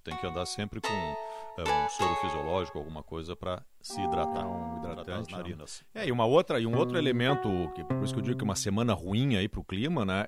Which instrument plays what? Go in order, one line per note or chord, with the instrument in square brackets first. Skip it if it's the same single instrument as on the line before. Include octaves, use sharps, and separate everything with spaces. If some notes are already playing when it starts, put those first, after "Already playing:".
[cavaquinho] F#4
A4 E5 A#5 D#6
A4 B4 D5 G#5
G#4 A4 C#5 D#5
[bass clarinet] A#3 [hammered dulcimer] G4
[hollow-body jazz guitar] B2
F#4
C3